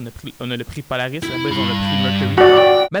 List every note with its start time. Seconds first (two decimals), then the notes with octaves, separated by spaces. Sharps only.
1.23 E4
1.52 G2 B5
2.38 F#4 D5 B5
2.58 G5